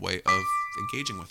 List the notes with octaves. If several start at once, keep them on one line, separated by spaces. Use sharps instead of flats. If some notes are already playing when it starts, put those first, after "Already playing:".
D6 B6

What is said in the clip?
way of engaging with